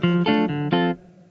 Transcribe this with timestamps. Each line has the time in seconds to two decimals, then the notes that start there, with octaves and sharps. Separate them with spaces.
0.03 F3
0.26 A3 D4 F4 A4
0.49 D3
0.72 F3 C4 F4 A4